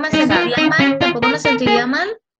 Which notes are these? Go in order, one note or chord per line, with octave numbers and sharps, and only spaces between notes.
D#4
D#4
F4
D#4
C#4
F4
A#4
A#4
G#4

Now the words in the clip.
me sentiría mal, tampoco me sentiría mal